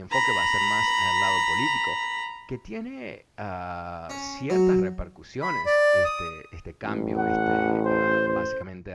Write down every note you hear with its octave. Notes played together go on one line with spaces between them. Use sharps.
A#5 B5
C#4
F#3
B5
D5
D#6
A1
F#5
C5
C5